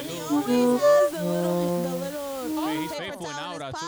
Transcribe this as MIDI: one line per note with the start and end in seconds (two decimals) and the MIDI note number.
0.29 0.40 62
0.46 0.79 59
0.81 1.04 74
1.15 2.06 53
2.42 2.83 63